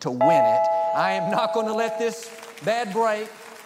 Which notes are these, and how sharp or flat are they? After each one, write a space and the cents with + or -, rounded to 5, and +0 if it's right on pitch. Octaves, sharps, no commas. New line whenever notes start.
E5 +0 G#5 +35